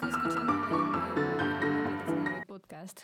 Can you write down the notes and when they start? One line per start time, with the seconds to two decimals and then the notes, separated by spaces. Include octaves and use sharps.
0.02 E2 F6
0.14 E6
0.25 E3 F6
0.37 E6
0.48 G2 D6
0.63 D6
0.70 E3 C#6
0.79 D6
0.94 F2 E6
1.16 D3 A6
1.39 G2 G6
1.62 D3 A#6
1.85 G2
2.08 E3
2.26 A#6